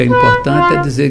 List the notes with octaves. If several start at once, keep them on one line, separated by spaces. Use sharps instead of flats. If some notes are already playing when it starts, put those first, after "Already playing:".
B4
F4